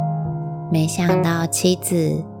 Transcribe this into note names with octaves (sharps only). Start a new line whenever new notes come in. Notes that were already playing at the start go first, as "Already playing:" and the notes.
Already playing: D#3
F#3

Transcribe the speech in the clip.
没想到妻子